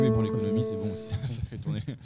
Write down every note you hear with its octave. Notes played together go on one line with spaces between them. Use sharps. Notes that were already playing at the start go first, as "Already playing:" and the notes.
Already playing: A3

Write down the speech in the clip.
Oui, mais pour l'économie, c'est bon aussi. Ça, fait tourner,